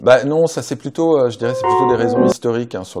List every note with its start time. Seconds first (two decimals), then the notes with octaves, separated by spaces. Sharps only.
1.43 C5
1.64 F#4 A4 F#5 A#5 C6
1.99 B3
2.15 G3 A3 C4 D4 F#4 C5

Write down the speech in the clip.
Bah non, ça c'est plutôt, euh, je dirais, c'est plutôt des raisons historiques hein, sur